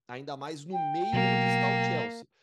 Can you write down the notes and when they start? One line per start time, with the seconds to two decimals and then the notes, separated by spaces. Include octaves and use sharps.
0.72 G5
1.13 B2 F#3 A#3